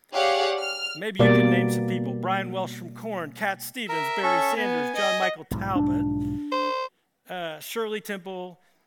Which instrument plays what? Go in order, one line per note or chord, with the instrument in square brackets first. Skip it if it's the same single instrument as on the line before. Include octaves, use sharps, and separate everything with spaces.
[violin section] G4 G#4 C#5 D5 F5 F#5
F6
[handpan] B2 G3 A#3 D5
[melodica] A#4 [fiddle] E5
[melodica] C#4 A4 C#6
[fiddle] B3 [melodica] G#5
[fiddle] D#5
[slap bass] B1 G#2 F3
[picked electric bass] D4
[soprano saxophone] C5